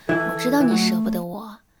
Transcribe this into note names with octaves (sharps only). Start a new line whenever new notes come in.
E3 E4 A4
E3
F#3 A3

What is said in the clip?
我知道你舍不得我，